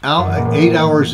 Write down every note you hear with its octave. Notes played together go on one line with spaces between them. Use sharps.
F#2
E3
A#2
A2